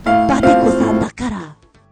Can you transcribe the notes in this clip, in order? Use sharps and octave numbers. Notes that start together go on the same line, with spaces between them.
A2 F5
F3 C4 F5
A2